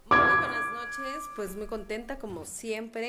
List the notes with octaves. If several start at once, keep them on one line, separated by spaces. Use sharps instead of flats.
D6 G#6